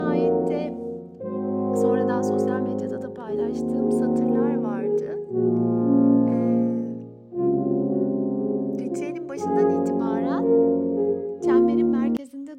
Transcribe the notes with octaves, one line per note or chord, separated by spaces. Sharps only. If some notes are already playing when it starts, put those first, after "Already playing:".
Already playing: F2 D#3 F#3 A#3
A#4
G#2 D#3 F#3 C4 C5
A#4
G#4
G#4
D#2 D#3 F#3 C4 G#4
G#4
A#4
G#4
A#2 F3 G#3 F#4
C#4
C#2 C3 F#3 F4
F#4
G#4
F4
F#2 F3 A#3 G#4
A#4
G#4
D#2 D#3 A#3 F4